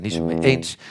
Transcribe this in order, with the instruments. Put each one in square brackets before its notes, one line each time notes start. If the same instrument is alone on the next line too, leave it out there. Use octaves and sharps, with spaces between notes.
[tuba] E2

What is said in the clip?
niet zo mee eens.